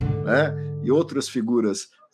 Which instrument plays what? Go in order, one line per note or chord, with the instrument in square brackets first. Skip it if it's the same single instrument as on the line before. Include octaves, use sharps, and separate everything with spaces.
[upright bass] G#2 D3